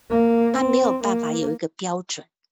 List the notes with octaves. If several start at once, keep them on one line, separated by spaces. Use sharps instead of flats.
A#3
C4
A#3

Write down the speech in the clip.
他没有办法有一个标准，